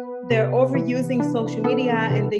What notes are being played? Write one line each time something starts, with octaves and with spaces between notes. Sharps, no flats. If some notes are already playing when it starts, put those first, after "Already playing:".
Already playing: B3 B4
C3
E3
D4
B3 A4
C3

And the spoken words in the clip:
they're overusing social media and they